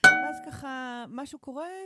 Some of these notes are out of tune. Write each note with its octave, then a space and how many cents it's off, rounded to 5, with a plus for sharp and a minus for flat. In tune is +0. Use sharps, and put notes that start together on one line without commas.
F#5 +25